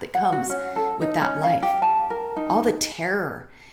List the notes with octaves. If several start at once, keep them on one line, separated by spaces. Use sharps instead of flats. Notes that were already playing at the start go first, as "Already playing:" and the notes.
F#5
F#4
C#4
A4
D#4
C#4
F5
G4
A5
A#4
D#4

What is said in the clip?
that comes with that life, all the terror